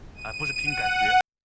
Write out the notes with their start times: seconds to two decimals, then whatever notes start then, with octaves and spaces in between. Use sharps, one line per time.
0.14 D#7
0.65 F#5